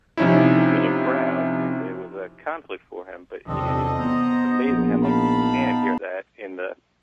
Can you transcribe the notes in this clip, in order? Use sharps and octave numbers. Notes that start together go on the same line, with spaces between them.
C3 F3 C#4 D#4 E4
E2 C3 E3 C4 D4 A4 D#5
B3 C5 A#5
A#1
D#4 F5 A5 B5